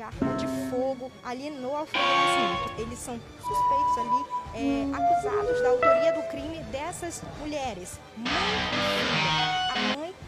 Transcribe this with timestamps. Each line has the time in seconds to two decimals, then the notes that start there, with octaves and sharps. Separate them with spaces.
0.21 C3
1.95 F4 C#5 G5
3.44 B5
4.58 C#4
4.96 F5
5.23 G#4
5.45 B4
5.83 E5
8.26 B1
8.73 G2
8.97 D#2
9.13 D#3
9.38 F#5
9.75 G#2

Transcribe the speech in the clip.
arma de fogo ali no Alfredo Nascimento. Eles são suspeitos ali, é, acusados da autoria do crime dessas mulheres, mãe e filha. A mãe